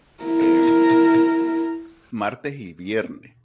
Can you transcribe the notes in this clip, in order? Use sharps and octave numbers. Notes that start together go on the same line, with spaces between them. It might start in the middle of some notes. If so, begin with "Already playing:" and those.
E4 A#4